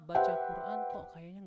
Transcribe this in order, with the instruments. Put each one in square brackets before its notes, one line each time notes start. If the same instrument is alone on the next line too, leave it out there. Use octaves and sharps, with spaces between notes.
[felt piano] G4 B4 C5 E5 F#5 G5